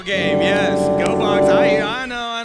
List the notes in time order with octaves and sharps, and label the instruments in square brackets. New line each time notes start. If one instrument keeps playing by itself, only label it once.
[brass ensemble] F#1 F#2 D3 G3 D5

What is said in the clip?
game, yes. Go Bucks. I, I know, I